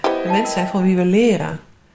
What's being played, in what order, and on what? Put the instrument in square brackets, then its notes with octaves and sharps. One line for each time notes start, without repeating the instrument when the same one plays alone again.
[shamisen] B3 G4 [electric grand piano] E4 D#5 [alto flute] C5
[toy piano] F5 G5 A5
[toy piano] A#4 [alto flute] G5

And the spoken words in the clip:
de mensen zijn van wie we leren.